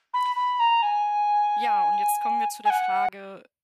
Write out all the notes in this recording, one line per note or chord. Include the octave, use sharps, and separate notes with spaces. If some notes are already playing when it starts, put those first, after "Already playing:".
B5
B5
A#5
G#5
G#5
F#5